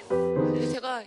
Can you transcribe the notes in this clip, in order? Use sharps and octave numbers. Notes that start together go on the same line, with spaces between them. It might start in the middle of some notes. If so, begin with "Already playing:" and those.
F2 G4 B4
D#3 B3 D#4 G#4 C5